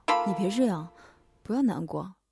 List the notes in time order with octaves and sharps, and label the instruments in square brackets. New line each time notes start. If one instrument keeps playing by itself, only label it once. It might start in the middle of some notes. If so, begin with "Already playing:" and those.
[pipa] A#3 F4 A4 B5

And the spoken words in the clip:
你别这样，不要难过，